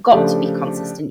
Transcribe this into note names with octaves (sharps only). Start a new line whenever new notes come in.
C#3 F3 A3 D4 G4